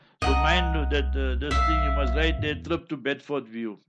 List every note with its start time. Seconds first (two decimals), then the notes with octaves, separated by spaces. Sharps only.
0.22 C2 D#5 F#5 A#5
1.51 B1 E5 F5
2.39 E2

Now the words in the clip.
So mind that uh, this thing you must write there trip to Bedfordview.